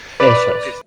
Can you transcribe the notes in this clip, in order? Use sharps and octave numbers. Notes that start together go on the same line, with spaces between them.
B4 D5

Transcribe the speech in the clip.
Eso es.